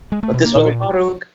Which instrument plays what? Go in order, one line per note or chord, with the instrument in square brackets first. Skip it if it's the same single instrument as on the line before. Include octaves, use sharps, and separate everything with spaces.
[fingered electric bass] G#3
A3
B2
A#3
A#2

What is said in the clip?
Maar het is wel waar ook.